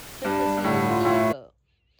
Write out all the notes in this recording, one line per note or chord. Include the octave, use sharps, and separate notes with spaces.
G2 D4
G3
G2
A2 D3
F4
A2 A3